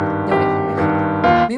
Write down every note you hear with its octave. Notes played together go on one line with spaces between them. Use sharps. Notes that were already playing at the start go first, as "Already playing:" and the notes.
Already playing: G#1 G2 D#3 G4
G#1 G4
G2 D#3
D#2 F4